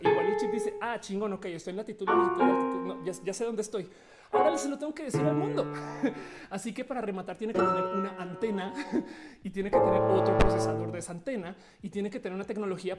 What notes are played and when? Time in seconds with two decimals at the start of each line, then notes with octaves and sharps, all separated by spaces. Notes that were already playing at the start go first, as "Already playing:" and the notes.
0.05 G#4 A4
2.07 F4 F#4 A#5 C#6 D6 F#6
2.39 C4 A#4 G#5
4.33 G#4 C#5 F#5
5.14 D3
7.54 F#3 E6
9.73 A2 G3 G#4 C5 A5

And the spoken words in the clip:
Igual el chip dice, ah, chingón, ok, estoy en latitud, longitud, altitud, ya, sé dónde estoy. Ahora se lo tengo que decir al mundo. Así que para rematar tiene que tener una antena y tiene que tener otro procesador de esa antena y tiene que tener una tecnología